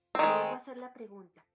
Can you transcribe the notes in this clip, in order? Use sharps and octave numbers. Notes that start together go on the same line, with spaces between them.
D#3 G#3 C4